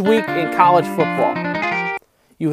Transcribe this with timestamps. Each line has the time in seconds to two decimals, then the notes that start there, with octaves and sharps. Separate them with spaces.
0.06 D4
0.17 D#4
0.28 D3 D4 F4
0.45 A#3
0.64 D3
0.82 G3
0.99 F3 D4 F4
1.17 C4
1.35 F3 D#4
1.45 D4
1.54 G#3 D#4
1.62 F4 G#4
1.71 F3 G4 A#4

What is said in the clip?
week in college football. You